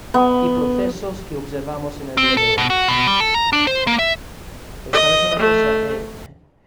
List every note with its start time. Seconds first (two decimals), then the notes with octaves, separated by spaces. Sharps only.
0.14 B3
2.17 C4
2.37 A4
2.58 B2
2.70 F#4
2.88 B2
3.07 G3
3.20 A4
3.34 A#5
3.53 D4
3.67 C5
3.87 A#3
3.99 E5
4.93 D#5
5.39 A3